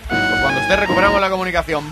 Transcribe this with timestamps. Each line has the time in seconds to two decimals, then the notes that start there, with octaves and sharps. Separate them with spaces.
0.11 G#2 D#3 F#3 A#3 E4 F#5
0.50 G#5
0.89 G#2 D#3 F#3 A#3 E4 A#5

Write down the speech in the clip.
Pues cuando esté recuperamos la comunicación.